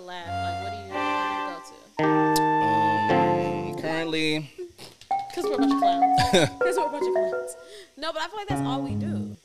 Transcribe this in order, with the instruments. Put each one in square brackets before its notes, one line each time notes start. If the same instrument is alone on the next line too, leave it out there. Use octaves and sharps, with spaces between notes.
[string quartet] F#2 F5
D4 G4 C5 D5 A5
[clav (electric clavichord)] D#3 G4 [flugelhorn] A5
[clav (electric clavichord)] D3 F3 C4
[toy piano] G5
G#4
C#4
C#6
F5
F#5
B5
B4
A#5
F#4
E5
B4
[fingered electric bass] C#3
G#2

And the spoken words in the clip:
laugh, like what do you where do you go to? Um, currently, Because we're a bunch of clowns. Because we're a bunch of clowns. No, but I feel like that's all we do.